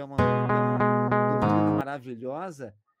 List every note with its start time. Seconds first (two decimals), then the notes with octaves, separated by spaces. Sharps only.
0.18 B2 G#3 B3
0.49 G#3
0.80 G#3
1.12 G#3
1.42 G#2 D#3 D#4